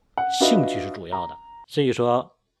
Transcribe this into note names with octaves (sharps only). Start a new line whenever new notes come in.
F#5
D4 F4 F#4 B4 D#5 E5
A#5